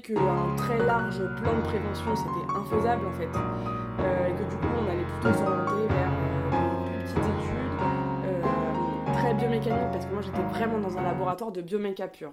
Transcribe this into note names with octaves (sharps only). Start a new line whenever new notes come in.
C#2 C#3 F3 G#3 A#5
C6
D#6
C2 A#2 F#3 F#6
F6
F#6
F#1 F2 D#3 A#3
D#2 C#3 F#3 A#5
C6
C#6
F2 C3 F3 A#3 C#4
A#1 G#2 F#3 A#3 D#6
D#6
F1 F2 D#3 F#3 C#4
F1 F2 D#3 G#3
G#2 D#3 F#3 C#4 F6
D#6
C#6
F1 F2 C#3
F#2 F3 C4 G#5
F#1 F2 D#3 G#3
C#2 C#3 F#3 C4 A#5
D#2 D#3 G#3 C4 C6
A#5
C#2 C#3 F#3 A#3 C#4 G#5
A#5
G#5
F#5
F2 C3 F#3 C#4 F5
G#1 G#2 F#3 F5
F5
D#2 C#3 F#3 F#5